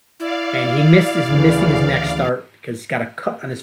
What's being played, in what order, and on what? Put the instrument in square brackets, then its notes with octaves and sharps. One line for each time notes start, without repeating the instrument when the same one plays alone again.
[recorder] E4 [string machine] D5 F5
[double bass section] D2 C#3 E3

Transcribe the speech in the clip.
and he missed his missing his next start because he's got a cut on his